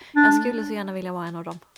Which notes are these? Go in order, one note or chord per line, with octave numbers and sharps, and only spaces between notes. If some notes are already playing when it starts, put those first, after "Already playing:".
D4